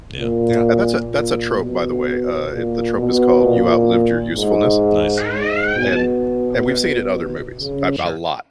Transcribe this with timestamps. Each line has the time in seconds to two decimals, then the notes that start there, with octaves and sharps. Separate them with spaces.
0.19 A#2
1.12 A#2
1.58 B2
2.50 A#2
2.97 B2
3.43 A#2
4.36 G#2
5.29 G#2
5.76 B2
7.60 C#3